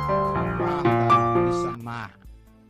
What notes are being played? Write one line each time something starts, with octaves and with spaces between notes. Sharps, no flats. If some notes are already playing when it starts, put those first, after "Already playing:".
Already playing: D2 C6
G3
A#1
F3
A#2
A#2 D6
F3